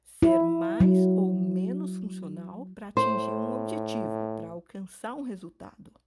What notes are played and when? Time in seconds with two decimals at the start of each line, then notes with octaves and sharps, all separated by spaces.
0.22 E4
0.80 F#3
2.97 A2 C5